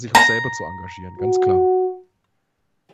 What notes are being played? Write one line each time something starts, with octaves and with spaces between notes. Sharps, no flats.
A#5
F#4